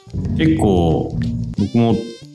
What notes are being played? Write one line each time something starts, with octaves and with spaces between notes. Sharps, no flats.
G#1 F#2 A#2 C#3
D2 G2 G3 A#3
E1
A1 B2 D3 A#3